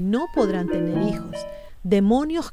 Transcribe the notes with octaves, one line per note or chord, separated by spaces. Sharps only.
A#5 A6
D#4 E4 G#4 C6
D#4 F4 B4 D5
D#3 F3 A3 E4 D#5 G#5
E6
D5 D#5 B5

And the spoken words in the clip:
no podrán tener hijos, demonios